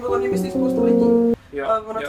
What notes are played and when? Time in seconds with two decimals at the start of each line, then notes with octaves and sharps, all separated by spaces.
0.08 G4
0.32 F#3
0.55 C4
0.77 A#3
1.01 A#3